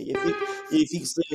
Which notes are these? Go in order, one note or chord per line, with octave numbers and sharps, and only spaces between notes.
G4
G#4
G4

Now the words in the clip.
e fix, e fix